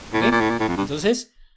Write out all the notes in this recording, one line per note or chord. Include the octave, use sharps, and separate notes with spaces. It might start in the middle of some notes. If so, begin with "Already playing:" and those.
A2
A#2
A#2
A2
A#2
A2
F2
G2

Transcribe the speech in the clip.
¿Ok? Entonces,